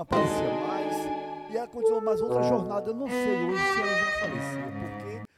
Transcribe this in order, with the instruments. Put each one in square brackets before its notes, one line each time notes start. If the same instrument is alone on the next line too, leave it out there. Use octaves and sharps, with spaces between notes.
[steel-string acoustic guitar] D#3 G#3 A4 [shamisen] C4 [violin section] D4 G#5 [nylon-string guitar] F#4 D#5
[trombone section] A4
B2
[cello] B3
G4
D#5
C#3
G#2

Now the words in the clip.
aparecia mais. E ela continuou mais outra jornada. Eu não sei hoje se ela já faleceu, porque